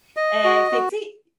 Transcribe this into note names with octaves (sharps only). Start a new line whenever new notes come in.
D#5
F#4
F#4